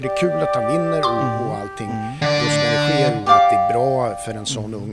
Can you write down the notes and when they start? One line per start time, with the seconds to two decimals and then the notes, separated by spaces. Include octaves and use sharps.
0.02 G4 D5
1.03 C6 D6
2.22 D3 D5
3.26 G4 D5 F5 D6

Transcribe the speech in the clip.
det är kul att han vinner och, Mm. och allting Mm. just när det sker och att det är bra för en sån Mm. ung